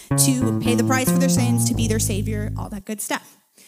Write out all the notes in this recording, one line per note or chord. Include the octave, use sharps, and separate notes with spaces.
C#3
A2
A2
F3
A#2
G#1